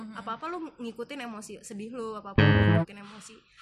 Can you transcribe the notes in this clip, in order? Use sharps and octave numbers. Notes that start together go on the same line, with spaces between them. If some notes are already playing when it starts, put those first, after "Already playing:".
G#2 D3
E2
E3